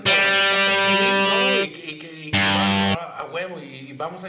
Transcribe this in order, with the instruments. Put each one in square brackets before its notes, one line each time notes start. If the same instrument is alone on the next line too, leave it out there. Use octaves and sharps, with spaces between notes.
[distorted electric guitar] G3
G2